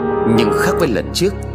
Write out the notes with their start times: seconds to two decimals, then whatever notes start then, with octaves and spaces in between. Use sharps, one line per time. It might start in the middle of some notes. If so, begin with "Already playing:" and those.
Already playing: D#2 D#3 A#3 G4 G#4
0.10 G3
0.28 A#3
0.36 G#4